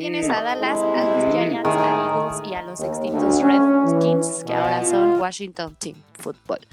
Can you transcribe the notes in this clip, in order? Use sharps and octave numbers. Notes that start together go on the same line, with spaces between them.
D#2 A4 D#5
C3 G#3 E4
A2 D#3 A3 G#4
D#2
D2
C#4
E3
B2
F4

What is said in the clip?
tienes a Dallas, a los. Giants, a Eagles y a los extintos Redskins, que ahora son Washington Team Football.